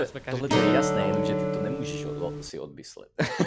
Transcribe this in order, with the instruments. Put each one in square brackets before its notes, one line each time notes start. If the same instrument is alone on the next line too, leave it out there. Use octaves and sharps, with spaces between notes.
[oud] D3 D#4 [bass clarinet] F#3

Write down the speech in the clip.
povedzme každý Tohle to je jasné, ale... jenom že ty to nemôžeš si odmyslet.